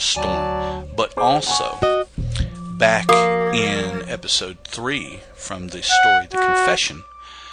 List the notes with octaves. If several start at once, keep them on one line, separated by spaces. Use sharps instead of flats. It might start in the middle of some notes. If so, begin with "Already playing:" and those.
D2 F#3 D5 G#5 A5
G#4 C5 D6
F#5 G#5 C#6
F#4 D#5
D#1
F3
A#3 F#4 D6 D#6
F#5
F#4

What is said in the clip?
storm. But also, back in episode 3 from the story The Confession,